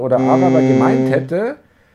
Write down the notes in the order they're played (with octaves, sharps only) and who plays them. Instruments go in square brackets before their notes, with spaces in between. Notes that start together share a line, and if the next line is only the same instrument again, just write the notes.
[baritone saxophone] C3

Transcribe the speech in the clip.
oder Araber gemeint hätte,